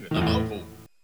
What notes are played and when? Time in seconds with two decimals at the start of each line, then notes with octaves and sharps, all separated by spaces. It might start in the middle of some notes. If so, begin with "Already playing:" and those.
0.11 D#3
0.16 F2
0.21 E2
0.26 A2